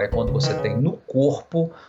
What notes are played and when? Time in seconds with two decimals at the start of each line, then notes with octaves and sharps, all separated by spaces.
0.12 D#3 B4
0.27 C#3
0.43 D#3
0.58 C#3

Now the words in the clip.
É quando você tem no corpo